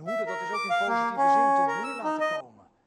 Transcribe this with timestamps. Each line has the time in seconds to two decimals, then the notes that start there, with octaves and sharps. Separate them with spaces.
0.07 E5
0.26 A#4
0.54 D6
0.70 F5
0.87 A#3
1.17 C#4
1.67 A#4
1.84 E6
2.04 D#4
2.20 D#5